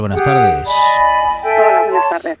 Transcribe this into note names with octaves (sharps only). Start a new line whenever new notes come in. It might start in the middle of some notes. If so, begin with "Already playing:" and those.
G4 G#4 F#5
D5 D#5 G#5 B5
A4 E5 G5 G#5
C#5 A5 C6